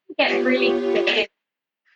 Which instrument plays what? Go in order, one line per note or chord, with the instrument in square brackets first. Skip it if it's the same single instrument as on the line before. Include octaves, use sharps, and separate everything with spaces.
[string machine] B3 F4 G4 C#5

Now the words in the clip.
get really creative